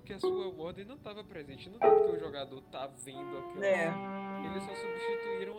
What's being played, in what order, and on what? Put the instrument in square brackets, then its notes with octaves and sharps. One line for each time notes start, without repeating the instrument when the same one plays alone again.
[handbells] F#4
G#4 A4 E5 G5
[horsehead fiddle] F4
G3
A#4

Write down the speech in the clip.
que a sua ordem não tava presente, não tem porque o jogador tá vendo aquela É. cena. Eles só substituíram